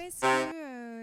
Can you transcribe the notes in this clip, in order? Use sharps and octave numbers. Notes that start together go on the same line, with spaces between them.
C3